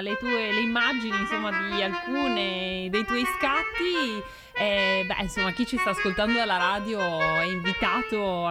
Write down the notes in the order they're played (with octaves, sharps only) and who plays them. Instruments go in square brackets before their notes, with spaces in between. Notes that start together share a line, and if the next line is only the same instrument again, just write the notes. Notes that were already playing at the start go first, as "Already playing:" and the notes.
[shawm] C5
C5
B4
B4
A#4
G4
D#4
E4
F4
F4
F4
G4
G4
F#4
G4
A4
A#4
C5
B4
B4
A#4
F#4
G#4
A#4
C5
C5
C#5
C#5
A#4
A4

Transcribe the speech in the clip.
le tue le immagini insomma di alcune dei tuoi scatti. Eh, beh, insomma, chi ci sta ascoltando alla radio è invitato ad